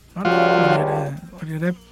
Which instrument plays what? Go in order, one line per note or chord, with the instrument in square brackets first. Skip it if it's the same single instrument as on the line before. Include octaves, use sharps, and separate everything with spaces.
[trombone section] C#2 G3 [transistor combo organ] F3 F4 F#4